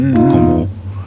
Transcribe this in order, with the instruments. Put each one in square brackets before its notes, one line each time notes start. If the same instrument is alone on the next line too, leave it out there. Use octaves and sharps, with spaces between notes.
[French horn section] D#4 [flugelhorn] F4